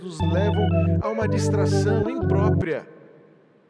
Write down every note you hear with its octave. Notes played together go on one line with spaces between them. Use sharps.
F#2 E3 A5
A5
F#5
E5
C#5
G2 D3 B4
A4
A4
G4
G4
E4
F#2 C#3 E3 F#4
F#4